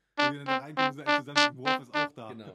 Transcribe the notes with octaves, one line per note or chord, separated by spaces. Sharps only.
D4
C4
C4
D4
D4
C4
D4